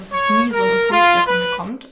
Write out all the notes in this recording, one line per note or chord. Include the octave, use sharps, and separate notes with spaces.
C#5
A#4
F4
B4